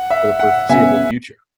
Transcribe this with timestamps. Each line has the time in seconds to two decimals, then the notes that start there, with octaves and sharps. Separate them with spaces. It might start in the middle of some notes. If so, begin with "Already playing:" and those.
Already playing: F#5
0.10 E5
0.40 F#5
0.69 C#3 F#3 B3 E5 G#5